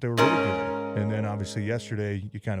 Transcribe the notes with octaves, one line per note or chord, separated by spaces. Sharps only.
G#2 C#4 A#4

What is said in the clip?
they were really good, and then obviously yesterday you kind